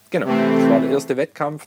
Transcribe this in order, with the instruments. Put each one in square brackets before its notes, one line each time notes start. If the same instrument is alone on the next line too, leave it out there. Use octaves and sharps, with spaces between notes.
[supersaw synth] C3 E3 A3 C4